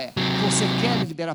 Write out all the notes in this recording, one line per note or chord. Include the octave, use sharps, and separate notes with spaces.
C3 F#3